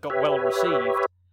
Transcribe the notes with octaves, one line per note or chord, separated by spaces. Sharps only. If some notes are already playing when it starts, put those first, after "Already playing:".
G4 B4 C#5 E5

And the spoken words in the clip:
got well received.